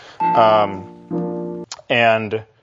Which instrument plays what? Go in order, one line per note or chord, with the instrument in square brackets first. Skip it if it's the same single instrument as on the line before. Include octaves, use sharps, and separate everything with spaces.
[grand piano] F3 A#3 D4 [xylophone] A5
[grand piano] F3 A#3 D4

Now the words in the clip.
Um, and